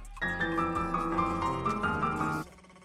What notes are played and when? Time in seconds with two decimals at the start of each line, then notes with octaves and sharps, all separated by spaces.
0.22 F2 G#6 A#6
0.40 E3 G6 A6
0.58 F2 D6 E6
0.76 F2 D6 E6
0.94 E3 C#6 D#6
1.12 F2
1.17 C6 D6
1.30 F2
1.41 A#5 C6
1.48 C3
1.66 G#3 D6 E6
1.83 D#2 D#6 F6
2.02 D#3 D6 E6
2.20 D#3 C#6 D#6